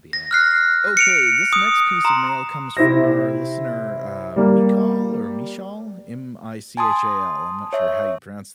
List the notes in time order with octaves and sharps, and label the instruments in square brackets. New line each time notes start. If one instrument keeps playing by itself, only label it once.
[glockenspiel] A#6
F6 F#6 C7
C#7 D7 F7
D#6
A#5 C6
[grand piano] C3 E4 C5 A#6
G3 A#3
[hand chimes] G#5 A5 C6 D#6
C#5 E5